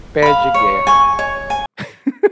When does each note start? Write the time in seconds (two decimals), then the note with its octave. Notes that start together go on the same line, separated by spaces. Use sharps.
0.22 F5 B5
0.54 C#5
0.87 G#5 C#6
1.19 C#5
1.50 G#5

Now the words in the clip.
pé de guerra.